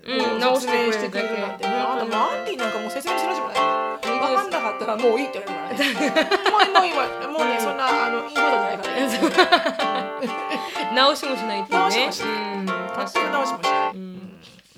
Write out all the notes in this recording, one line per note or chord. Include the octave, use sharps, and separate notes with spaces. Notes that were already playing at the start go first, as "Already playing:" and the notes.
F4 A4 D5 A5
F4 A4 D5 A5
G4 A#4 E5
G4 A#4 E5
F4 C5 E5
F4 C5 E5
A3 D4 G4 C5
A3 D4 G4 C5
C4 G4 D5
C4 G4 D5
D4 G4 C5
D4 G4 C5
A#3 E4 G4
A#3 E4 G4
F4 A#4 D5 G5
F4 A#4 D5 G5
D4 G4 A#4 F5
D4 G4 A#4 F5
C4 E4 G4
G4
C4 E4
A3 D4 G4 D5
A3 D4 G4 D5
D4 F4 A4
D4 F4 A4
D4 G4 A#4
D4 G4 A#4
A3 C4 F4 A#4
A3 C4 F4 A#4
A3 D4 G4 C5